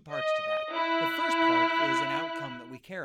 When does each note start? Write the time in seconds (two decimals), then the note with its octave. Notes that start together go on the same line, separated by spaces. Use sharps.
0.12 D#5
0.72 E4 F#6